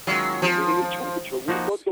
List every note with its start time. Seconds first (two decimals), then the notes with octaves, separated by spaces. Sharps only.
0.07 D#3 F#3 G#3 C#4 F4
0.42 F3
1.48 F3 A#3 D#4 F#4